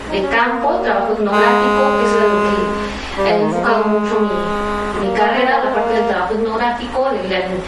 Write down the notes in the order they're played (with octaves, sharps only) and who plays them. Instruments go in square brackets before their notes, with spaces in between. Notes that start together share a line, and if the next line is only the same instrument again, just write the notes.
[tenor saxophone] D#4
C#4
A#3
G#3
G3
F3
D#3
F3
G#3
G#3
A#3
A#3
C4
A#3
C4
A#3